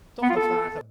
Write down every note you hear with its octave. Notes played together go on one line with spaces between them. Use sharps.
B3
F4
A4